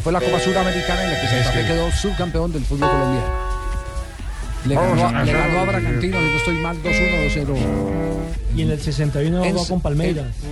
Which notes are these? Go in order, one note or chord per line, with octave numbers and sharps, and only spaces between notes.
B2 E5 F#5 G5 G6 G#6 A#6
F#4 C#5 A5
A#2
F4
A#4
G#3 C5
D2 G2
E3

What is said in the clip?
Fue la Copa Suramericana en la que Santa Fe quedó subcampeón del fútbol colombiano. Le ganó, a le ganó Bragantino, si no estoy mal, 2-1, 2-0. Y en el 61 En- jugó con Palmeiras.